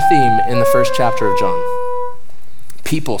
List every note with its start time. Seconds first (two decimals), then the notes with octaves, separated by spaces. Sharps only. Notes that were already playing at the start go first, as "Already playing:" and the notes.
Already playing: G5
0.53 C#5
0.86 C5
1.18 B4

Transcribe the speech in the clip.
theme in the first chapter of John. People